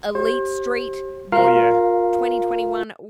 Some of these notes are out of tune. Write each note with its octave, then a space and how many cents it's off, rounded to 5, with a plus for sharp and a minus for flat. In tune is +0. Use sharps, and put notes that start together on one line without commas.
G4 -15 C5 +35
F4 +25 A#4 +0 F5 +0